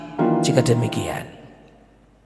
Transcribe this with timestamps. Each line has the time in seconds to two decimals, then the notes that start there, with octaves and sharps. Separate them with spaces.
0.18 D#3 E3 F#3 A#3 D4 F4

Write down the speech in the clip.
jika demikian.